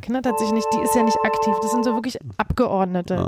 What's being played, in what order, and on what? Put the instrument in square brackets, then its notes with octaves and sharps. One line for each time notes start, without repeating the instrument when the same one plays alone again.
[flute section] A4 D5 A5 C6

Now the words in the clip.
Kinnert hat sich nicht, die ist ja nicht aktiv. Das sind so wirklich Abgeordnete ah.